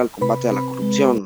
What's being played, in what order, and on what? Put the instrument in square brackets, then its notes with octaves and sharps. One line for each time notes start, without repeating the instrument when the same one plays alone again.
[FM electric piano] C3 B4 B5
C4
G#3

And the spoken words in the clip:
al combate a la corrupción,